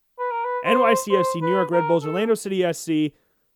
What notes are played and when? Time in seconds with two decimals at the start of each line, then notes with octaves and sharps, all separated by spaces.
0.19 B4
0.31 A#4
0.44 B4
0.65 C5
1.11 C5
1.42 B4
1.73 A#4
2.03 A4